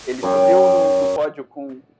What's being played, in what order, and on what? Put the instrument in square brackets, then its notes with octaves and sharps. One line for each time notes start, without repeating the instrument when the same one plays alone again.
[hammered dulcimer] F#2 C#5 G5